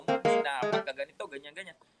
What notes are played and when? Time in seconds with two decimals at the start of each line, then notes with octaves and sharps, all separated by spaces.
0.08 A#3 C4
0.25 G#3 A#3
0.62 G#3
0.72 G3 A3